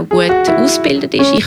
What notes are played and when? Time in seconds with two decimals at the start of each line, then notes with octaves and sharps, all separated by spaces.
0.11 G#4
0.29 F#4
0.48 E4
1.19 C#4